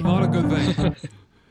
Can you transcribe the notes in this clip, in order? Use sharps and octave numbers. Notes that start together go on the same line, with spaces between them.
G#2 D#3 F#3
A2 D3 F3 A#3
F2 B2 F#3 D4
D#1 C2 D3 E3